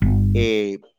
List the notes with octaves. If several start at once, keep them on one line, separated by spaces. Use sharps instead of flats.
G1